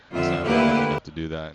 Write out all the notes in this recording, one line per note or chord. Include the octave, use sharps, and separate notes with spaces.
F2 D3 F4 E5
D3 A3 A#3 E4 G4 B4